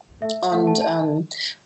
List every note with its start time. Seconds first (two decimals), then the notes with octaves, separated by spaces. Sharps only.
0.22 A3 E5
0.52 A3 F#5
0.67 A5
0.82 A5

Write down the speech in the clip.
Und ähm,